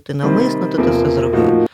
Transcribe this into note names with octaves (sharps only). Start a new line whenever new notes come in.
C3 D#3 G3 C4
E2 C3 F3 A#3
A2 F3 A#3 D#4 F#4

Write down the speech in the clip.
ти навмисно, то ти все зробив.